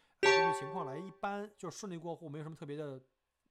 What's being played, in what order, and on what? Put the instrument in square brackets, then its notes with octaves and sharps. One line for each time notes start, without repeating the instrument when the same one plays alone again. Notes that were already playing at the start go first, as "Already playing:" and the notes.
[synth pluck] G4 C#5 A5 C#6